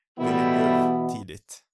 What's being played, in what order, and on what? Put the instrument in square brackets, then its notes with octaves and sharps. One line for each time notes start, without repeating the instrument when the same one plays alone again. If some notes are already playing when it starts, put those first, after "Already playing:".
[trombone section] B2 E3 B3 [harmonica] G3 A3 E4